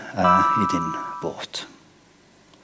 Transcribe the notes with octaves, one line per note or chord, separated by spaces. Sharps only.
B5 D6 E6 G6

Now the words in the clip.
er i din båt?